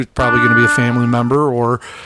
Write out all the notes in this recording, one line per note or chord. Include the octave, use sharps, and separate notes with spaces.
D4